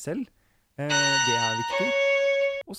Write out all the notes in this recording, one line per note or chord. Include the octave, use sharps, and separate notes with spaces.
A#5 F#6
C#5